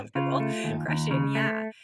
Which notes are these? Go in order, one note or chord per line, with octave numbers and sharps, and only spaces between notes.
C#3 F4
A3
D#2
D#2
C#3
A3